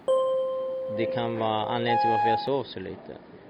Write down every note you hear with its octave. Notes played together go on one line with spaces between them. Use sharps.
C5
G#5